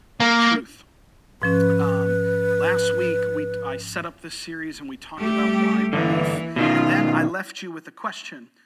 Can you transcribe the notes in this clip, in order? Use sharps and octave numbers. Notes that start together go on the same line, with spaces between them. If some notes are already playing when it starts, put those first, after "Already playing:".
A#3
G#2 F3 C#4 B4
G3 A3 G4
G2 D3 E3 A#3
B2 D#3 F4